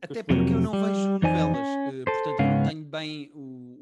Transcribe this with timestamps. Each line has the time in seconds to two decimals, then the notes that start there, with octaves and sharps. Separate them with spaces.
0.30 F2 C3 F#3
0.73 G3
1.22 F2 E3 D#4 C5 D5 G#5
1.54 C#4
2.07 A4 C5
2.39 C#2 G#2 C#3 B3 C#4 F5